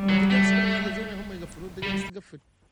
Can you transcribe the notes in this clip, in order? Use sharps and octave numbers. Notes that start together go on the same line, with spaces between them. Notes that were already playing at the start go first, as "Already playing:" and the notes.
Already playing: G3
F#3
A3
G3